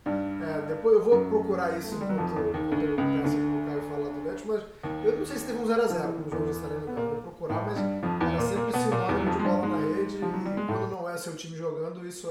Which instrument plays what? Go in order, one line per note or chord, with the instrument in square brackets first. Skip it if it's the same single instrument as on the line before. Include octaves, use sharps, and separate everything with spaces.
[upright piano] G2 G3
F#2 F#3
A3
G#3
G3
F#3
F2 F3
E2 E3
D#2 D#3
D2 D3
C#2 C#3
D2 D3
D#2 D#3
F3
E3
D#3
E2 E3
B3
A#2 A#3
A2 A3
G2 G3
F2 F3
E2 E3
A#2 A#3
A#2 A#3
B2 B3
A#2 A#3
E2 E3
F#3
F2 F3
G#3
G2 G3
G#2 G#3
F3
F#3
G3
G#3
A2 A3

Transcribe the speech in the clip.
É, depois eu vou procurar isso enquanto, enquanto eu peço para o Caio falar do Leite, mas eu não sei se teve um 0x0 nos jogos da Salernitana. Eu vou procurar, mas era sempre sinônimo de bola na rede e quando não é seu time jogando, isso